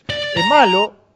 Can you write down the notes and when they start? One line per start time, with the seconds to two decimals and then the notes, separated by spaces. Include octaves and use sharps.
0.10 D5
0.37 A#5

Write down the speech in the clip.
es malo,